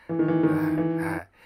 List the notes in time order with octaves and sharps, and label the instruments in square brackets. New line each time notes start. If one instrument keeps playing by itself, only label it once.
[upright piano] E3
D#3
E3
D#3
E3